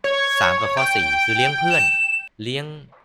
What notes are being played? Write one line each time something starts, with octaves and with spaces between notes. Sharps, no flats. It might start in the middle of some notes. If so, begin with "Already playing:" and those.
C#5 G#6
G5 D7
E7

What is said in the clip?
3 กับข้อ 4 คือเลี้ยงเพื่อน เลี้ยง